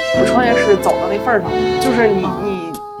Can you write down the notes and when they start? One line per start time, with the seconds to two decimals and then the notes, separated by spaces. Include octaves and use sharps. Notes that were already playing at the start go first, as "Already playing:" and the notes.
Already playing: C5 E5
0.14 D2 C3 F#3 A3 E4
0.48 B4 D5
0.79 A4 C5
1.45 E1 D2 D3 A3 F#4 A4